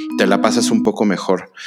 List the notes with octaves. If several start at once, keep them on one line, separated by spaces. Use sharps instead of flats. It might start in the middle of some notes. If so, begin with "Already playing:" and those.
Already playing: D#4
B3
B3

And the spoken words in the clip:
te, la pasas un poco mejor.